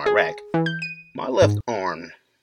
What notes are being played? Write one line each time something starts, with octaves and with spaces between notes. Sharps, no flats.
G#4
E3
G6
D#7
G#2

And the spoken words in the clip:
Iraq, my left arm